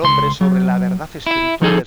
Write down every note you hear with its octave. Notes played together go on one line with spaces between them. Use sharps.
C#2 C6
F#3
E4 E5
F3 D#4 G#4 A4